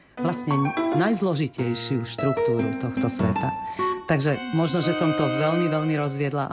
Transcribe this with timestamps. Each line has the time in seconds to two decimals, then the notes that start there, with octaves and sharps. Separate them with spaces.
0.17 B3
0.34 B3
0.51 C#6
0.65 G5
0.77 E4
0.92 F4
1.58 A#2
2.18 E5
2.37 A#4
2.59 C4
2.97 C4
3.19 F#2
3.36 A5
3.79 F#4
4.30 C5 F#5
4.83 D#4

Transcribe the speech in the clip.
vlastne najzložitejšiu štruktúru tohto sveta. Takže možno, že som to veľmi, veľmi rozviedla,